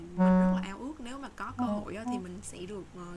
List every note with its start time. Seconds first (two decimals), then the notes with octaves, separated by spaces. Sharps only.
0.19 F#3
1.59 B3
1.67 G#3
2.05 B3